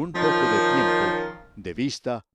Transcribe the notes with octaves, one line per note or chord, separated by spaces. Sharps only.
D#3 F3 C#4 D#4 F4 A#4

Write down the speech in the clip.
un poco de tiempo, de vista,